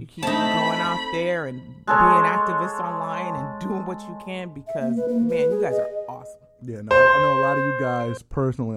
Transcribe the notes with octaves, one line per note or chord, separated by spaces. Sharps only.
A3 C4 D#4 A5 B5
G#3 A4 C#5
E5
A#3
B4
A#3
B4
G#4
D#5
C5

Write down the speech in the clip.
You keep going out there and being activists online and doing what you can because man, you guys are awesome. Yeah, no, I, I know a lot of you guys personally.